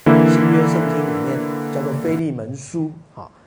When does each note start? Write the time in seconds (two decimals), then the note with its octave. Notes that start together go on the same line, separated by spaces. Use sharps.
0.06 D3 E3 A#3 E4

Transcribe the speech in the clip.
新约圣经里面，叫做《菲利门书》啊。